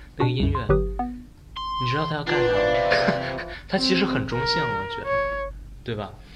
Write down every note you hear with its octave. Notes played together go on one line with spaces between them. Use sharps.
B2 D4 F#4
C2 F#2
C6
G1 F#3 G4 B4 D#6
B3
C6
B2 D#3 D4 F4
E3 F3 C5 D5
C3
C4
A#4
C#5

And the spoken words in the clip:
那个音乐，你知道他要干啥吗？他其实很中性，我觉得，对吧？